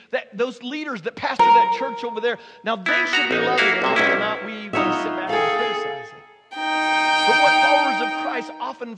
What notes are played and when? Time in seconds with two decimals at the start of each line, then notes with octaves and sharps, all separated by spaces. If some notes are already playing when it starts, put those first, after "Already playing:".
1.39 A#4
2.86 B3 E4
3.13 F#4 A#5
3.31 A1 D#4
3.58 A#3 E4 F#4 F5
3.82 B1 C3 E5
3.96 B1 C#4 E4
4.73 B3 D#4 F4 C#5 E5
5.29 G#4 A4 F5 G5
6.57 D#4 G5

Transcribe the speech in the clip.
that, those leaders that pastor that church over there, now they should be loving, and when they're not, we want to sit back and criticize it. But what followers of Christ often